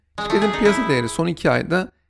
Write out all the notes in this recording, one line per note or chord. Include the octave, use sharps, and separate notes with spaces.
G#3
A3
G#4
D#4
E4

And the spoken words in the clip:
şirketin piyasa değeri son 2 ayda